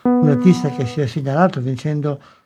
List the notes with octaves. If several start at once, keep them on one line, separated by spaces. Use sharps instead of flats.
B3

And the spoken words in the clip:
un artista che si è segnalato vincendo